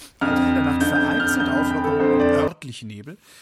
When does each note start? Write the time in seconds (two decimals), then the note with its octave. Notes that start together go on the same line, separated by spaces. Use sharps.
0.21 F2 D3 F6
0.81 F2 D3 G6
0.95 G6
1.11 G6
1.20 F6
1.26 G6
1.40 F2 D3 G6
1.55 B5
1.71 G5
1.84 A4
1.99 F2 D3 C5
2.20 D5